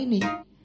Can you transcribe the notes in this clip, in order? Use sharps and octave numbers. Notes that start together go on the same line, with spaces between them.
D#4 F4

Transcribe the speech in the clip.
ini.